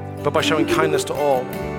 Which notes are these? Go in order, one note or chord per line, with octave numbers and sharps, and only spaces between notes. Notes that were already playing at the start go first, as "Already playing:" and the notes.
D4
E4
F4
G4
G4